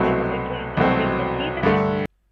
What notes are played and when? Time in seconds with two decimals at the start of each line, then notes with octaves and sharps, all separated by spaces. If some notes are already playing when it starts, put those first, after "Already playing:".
Already playing: C2 B2 F#3 A3 C4
0.77 C2 B2 F#3 A3 C4
1.63 G2 D3 A3